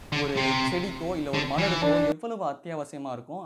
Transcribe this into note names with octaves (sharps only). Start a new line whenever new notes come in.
D3
C3
D3
E3
D4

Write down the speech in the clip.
ஒரு செடிக்கோ இல்லை ஒரு மலருக்கோ எவ்வளவு அத்தியாவசியமாக இருக்கும்?